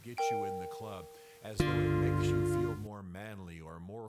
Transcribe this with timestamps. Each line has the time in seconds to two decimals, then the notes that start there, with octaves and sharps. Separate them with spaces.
0.17 A#4 G5 D7
1.60 G1 C#2 D3 F4